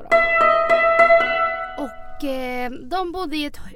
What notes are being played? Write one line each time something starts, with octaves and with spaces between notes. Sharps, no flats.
E5
D#5
E5
E5
F#5